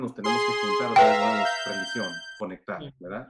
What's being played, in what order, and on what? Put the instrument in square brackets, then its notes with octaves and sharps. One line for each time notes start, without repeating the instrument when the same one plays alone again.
[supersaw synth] G#4 C6
[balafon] B4 G5 [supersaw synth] E5 F5 A#5
[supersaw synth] G6